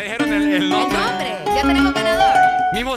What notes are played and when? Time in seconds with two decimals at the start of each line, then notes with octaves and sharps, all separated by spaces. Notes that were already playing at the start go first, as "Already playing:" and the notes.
0.19 D4
0.71 F#4
0.91 G3
1.07 F#3
1.46 G#4
1.63 C#4
1.78 C#4
1.96 A3
2.20 G5
2.35 F#5